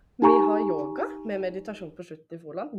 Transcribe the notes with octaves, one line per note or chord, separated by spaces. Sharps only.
D#4 G4 G#5 A#5 C#6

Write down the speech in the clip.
vi har yoga med meditasjon på slutten i Froland.